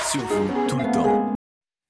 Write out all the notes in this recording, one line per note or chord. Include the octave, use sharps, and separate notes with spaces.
F#4
D#4 F4 G#4
B3 C#4
G#4
A#3 C4
F5
A3 B3
G#3 A#3 G#4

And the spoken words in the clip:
sur vous tout le temps.